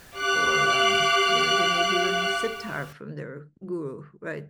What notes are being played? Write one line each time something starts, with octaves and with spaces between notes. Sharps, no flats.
G4 F5 D6 F#6